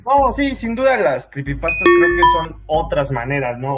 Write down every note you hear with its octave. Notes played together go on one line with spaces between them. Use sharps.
D#7
F4
A6
B5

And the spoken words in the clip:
No, sí, sin duda las creepypastas creo que son otras maneras, ¿no?